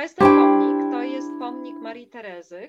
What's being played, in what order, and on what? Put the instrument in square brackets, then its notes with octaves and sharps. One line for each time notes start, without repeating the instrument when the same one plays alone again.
[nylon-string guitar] D4 E4 G5 [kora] G4 C5 C#5